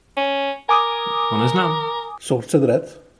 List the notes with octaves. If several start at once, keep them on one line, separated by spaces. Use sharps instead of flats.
C#4
A#4 G#5 D6 D#6